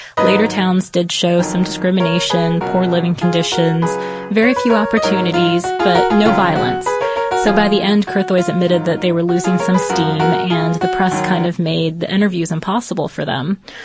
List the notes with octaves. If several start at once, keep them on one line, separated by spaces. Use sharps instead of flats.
G#2 D#3 F#3 B4 D#5
F2 D#3 F#3
A#4 C#5
G#4 B4
C#2 B2 F#3 F#4 A#4
F4 G#4
F#4 A#4
C#2 C#3 F#3 G#4 B4
C#5
B4
A#4 C#5
D#5
G#2 F#3 A#4 C#5
F4
F#4
F4 G#4
F#4 A#4
F4 G#4
D#2 C#3 F#3 F4
F#4
G#4 B4
A#4 C#5
A#4 C#5
F#4 A#4
F2 F3 F4 G#4
F#4
F4
G#2 D#3 F#3
F#4
F4 G#4
A#4 C#5
G#4 B4
F#2 F3 F#4 A#4
F#4 A#4
F4 G#4
F#4
D#2 D#3 F#3